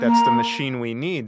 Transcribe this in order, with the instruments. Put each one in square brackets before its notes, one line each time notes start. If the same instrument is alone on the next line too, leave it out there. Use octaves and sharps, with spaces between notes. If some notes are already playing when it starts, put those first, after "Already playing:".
Already playing: [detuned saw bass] A#3
[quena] A#5